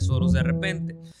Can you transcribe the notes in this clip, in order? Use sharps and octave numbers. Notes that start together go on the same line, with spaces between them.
F#2
C3
F3
E2
E3